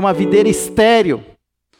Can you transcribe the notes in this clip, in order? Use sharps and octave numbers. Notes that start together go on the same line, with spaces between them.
F#3 D4 F#4 A4 B4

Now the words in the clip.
uma videira estéril.